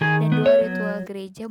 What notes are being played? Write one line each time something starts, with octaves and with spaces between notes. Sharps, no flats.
D#3 G#4
B3
C#5
F#3